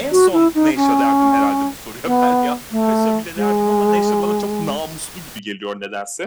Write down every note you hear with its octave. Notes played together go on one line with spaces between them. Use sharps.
F#4
E4
D#4
C#4
B3
A3
G#3